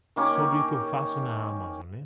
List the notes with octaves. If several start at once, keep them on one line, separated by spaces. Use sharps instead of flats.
D#3 A#3 C#4 G4